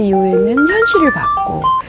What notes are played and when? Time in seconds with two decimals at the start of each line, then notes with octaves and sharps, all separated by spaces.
0.13 G5
0.33 A#4
0.57 F6
0.69 A#6
0.82 F6
0.94 D6
1.07 A6
1.23 D6
1.37 G5
1.64 C6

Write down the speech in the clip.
이후에는 현실을 봤고